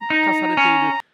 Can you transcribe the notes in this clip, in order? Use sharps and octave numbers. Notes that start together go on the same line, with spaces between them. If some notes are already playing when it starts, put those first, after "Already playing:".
Already playing: A#5
D#4
C#4